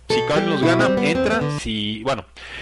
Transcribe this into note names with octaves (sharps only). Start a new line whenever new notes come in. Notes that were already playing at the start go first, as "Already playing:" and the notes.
B2 A4
G3 G4
B2 E4
C4
G3
B3
E2 C4
C4
B3
D3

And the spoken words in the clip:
Si Cardinals gana, entra. Si, bueno,